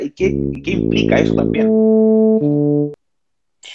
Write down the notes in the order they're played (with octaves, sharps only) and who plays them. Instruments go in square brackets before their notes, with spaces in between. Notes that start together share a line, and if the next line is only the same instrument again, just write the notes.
[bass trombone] C#2
A1
A3
D3